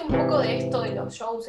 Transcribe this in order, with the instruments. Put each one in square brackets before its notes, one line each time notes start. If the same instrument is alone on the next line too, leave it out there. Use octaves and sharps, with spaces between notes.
[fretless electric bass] G#2 C3 E3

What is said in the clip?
un poco de esto de los shows